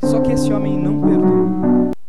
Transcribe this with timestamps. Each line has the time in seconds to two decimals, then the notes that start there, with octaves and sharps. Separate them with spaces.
0.03 D3 C4
0.23 D3
0.43 D3
0.62 D3
0.83 D3
1.02 F#3 D#4
1.23 F#3
1.43 F#3
1.62 B2 D4